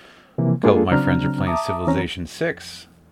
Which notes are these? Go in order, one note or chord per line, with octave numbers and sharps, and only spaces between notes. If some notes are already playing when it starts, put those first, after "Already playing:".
C3 E3 F3 A#3
G#3 A#3 D4 F4 G#4 A4
C#3 F#3 C4 D4 A#5 F6
E5 A5 A#5 D6 D#6
E3 C4 C#4 A#5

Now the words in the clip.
couple of my friends are playing Civilization 6,